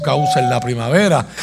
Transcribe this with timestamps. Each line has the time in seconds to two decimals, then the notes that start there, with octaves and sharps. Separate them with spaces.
0.01 D5
0.07 C#5
0.13 F#5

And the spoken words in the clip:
cauce en la primavera,